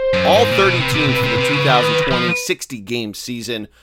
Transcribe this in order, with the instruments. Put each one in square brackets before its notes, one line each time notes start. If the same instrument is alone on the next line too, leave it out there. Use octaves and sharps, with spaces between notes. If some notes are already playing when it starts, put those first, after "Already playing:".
Already playing: [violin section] C5
[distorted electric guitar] F#2
[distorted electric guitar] G#2 [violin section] C5
[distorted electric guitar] A#2
B2
[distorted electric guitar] C3 [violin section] B4
[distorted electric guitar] C3
C3
C3
C3
C#3
[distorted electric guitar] D3 [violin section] B4
[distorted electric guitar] D#3
F3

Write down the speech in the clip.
all 30 teams for the 2020 60 game season.